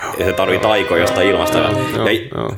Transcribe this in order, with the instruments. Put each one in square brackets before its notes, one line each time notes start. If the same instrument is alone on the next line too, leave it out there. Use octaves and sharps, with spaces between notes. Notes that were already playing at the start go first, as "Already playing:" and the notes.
[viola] C5 [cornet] D#5
[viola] B4
[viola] C4 [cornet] D#5
[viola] D#4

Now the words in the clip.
Ja se tarvii taikoja jostain ilmasta. joo, ja, joo, ja, joo.